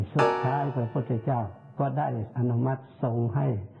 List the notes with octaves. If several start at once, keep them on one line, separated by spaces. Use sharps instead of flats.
F#4 A#4 D5 G#5 A5 E6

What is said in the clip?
สุดท้ายพระพุทธเจ้าก็ได้อนุมัติทรงให้